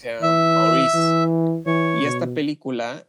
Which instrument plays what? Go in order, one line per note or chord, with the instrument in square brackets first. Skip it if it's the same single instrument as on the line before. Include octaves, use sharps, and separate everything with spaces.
[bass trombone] E3 [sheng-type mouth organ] E5
[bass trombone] E3
[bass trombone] E3 [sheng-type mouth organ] C#5
[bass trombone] B2